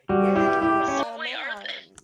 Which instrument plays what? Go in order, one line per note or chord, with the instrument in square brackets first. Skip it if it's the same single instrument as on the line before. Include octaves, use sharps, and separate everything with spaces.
[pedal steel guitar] G3 [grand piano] F#4
[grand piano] E4 [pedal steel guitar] G4
[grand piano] E4 [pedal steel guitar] G4
[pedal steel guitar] C#4